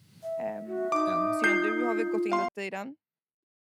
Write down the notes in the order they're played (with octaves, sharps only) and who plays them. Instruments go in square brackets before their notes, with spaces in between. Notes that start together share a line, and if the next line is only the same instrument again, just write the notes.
[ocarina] E5
[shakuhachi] F#4
[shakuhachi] D#4 [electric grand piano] D6
[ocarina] F4 [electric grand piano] G6 C7
[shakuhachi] B3 [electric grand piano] F5 C6